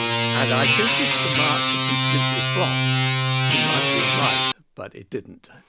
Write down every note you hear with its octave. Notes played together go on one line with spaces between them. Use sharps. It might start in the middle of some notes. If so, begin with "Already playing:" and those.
Already playing: A#2
C3
C#3
C3
C3
D#3
C#3
C3
C3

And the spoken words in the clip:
and I think if the march had completely flopped, he might have been right, but it didn't.